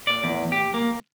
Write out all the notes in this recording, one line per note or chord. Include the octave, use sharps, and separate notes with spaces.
D5
E2
G4
A#3